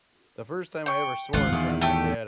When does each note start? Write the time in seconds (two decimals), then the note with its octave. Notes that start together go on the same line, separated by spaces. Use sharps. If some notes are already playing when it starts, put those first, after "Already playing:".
0.86 G5 C#6
1.33 G#1 C#2 F4 F#5
1.52 E2 D#3
1.81 A3 G4